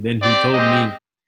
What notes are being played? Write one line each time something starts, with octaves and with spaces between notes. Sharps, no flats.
C4 G4 D5
G#3 C4 G4 D#5